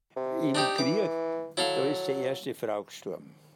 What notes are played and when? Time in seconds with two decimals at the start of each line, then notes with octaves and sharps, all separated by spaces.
0.16 C3
0.55 D4 D#4 G4
0.78 E3 D6
1.57 F#3 E4 A4 F5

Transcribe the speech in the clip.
Im Krieg, da ist die erste Frau gestorben.